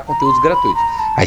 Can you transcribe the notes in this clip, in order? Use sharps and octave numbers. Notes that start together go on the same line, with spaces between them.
A#5
B5
C6
B5
A#5
A5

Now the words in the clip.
com conteúdos gratuitos. Aí